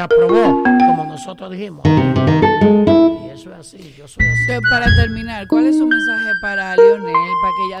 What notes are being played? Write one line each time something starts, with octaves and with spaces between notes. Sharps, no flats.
A#4
F4
C#4
B3
G5
D#3
C3
C3
D#3
A4
G#3
E4
A#2 B6
F#6
A#1 F2 G#6
D#4
G6
A#4
C6